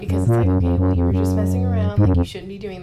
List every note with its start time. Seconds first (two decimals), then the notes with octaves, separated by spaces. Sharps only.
0.08 F#2
0.27 A#2
0.43 F#2
0.60 F2
0.78 F#2
0.95 F2
1.12 F#2
1.98 G#2
2.05 F#2
2.14 F2